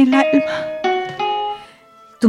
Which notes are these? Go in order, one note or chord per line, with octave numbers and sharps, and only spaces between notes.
D#4
F#4
G#4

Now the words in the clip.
el alma. Tu